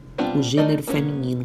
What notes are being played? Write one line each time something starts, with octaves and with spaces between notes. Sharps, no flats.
G3 B3 C4 D4 F4
A3 D#4 A#4 D5 D#5
A#3 B3 C#4 A#4 C#5